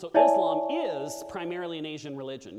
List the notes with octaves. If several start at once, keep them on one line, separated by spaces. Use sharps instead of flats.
E4 C#5 D5 E5 G#5 A5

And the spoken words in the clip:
So Islam is primarily an Asian religion.